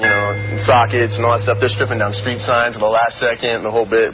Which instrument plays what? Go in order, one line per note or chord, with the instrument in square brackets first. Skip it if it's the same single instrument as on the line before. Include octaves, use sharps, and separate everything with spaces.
[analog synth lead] G#2 [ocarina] B4 [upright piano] G#6 C7